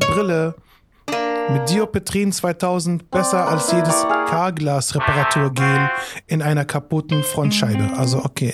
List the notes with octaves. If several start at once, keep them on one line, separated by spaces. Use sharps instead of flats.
C#5
A#3 D4
C4 D5
A#3 B4
E4
G4 D5 A#5 C#6
G#4 F5
C3 A3
C4 F4 F#4
C5
G#3
C4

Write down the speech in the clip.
Brille mit Dioptrien 2000 besser als jedes Carglass-Reparaturgel in einer kaputten Frontscheibe. Also okay,